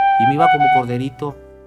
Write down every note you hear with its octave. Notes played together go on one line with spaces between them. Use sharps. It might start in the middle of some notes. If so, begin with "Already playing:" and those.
Already playing: G5
F#5
F#5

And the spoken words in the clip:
y me iba como corderito.